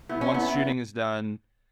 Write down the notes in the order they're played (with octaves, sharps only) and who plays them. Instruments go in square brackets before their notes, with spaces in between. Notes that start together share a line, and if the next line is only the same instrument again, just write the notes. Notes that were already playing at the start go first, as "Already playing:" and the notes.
[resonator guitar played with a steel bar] B3 [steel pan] E4
[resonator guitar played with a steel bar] C#4
[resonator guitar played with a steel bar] B3 [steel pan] E4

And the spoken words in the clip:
once shooting is done